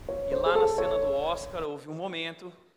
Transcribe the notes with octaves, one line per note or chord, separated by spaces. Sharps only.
C#5
C5
G#4
A4
C#5